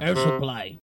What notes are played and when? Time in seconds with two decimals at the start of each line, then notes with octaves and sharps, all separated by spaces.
0.15 C3